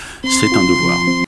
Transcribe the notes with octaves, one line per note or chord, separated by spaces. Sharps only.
C4 C6
F4
F3
C4